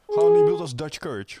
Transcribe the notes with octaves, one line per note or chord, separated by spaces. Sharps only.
G#4